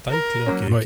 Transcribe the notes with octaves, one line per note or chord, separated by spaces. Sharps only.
A#4
F#3 A#3 C#4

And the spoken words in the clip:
tête. Là, que, Oui.